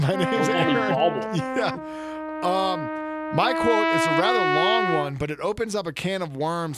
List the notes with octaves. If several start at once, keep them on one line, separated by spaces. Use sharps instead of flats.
C4
A3
C4
D#4
E4
F#4